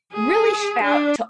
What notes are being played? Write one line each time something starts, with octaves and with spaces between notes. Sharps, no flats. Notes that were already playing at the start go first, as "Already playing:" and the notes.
G#4
D4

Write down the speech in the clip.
really shout out to